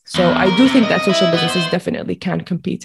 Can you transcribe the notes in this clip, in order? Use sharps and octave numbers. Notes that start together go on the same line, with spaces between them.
E2
A#4
C3
D#5
E4
B3
C5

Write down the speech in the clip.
So I do think that social businesses definitely can compete.